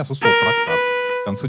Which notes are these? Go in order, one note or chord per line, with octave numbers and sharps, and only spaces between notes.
A#4
B4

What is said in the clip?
отсутствовал прокат. К концу